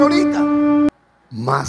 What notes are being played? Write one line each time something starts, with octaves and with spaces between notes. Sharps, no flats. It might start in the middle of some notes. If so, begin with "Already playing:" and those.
Already playing: D4
D4